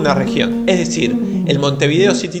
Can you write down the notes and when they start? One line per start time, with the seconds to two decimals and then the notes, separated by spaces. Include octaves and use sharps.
0.07 F#3
0.17 G3
0.26 A#3
1.07 B3
1.12 A#3
1.22 G3
1.33 F#3
1.44 E3
1.54 C#3
1.98 A#3
2.05 B3